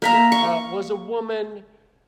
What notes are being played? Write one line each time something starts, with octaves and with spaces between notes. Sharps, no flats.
A#3 E5 A#5
C#6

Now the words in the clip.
uh, was a woman